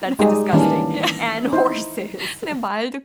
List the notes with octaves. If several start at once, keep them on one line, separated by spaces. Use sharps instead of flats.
G3 G#3 D#4 G4 G#4
D#3 E3 G3 A#3 C#4 D4
D#4 E4 C5